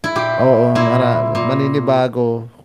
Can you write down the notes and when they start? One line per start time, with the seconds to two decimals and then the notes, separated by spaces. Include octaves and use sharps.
0.04 E4
0.15 A#2 G4
0.75 A#2 E4
1.35 A#2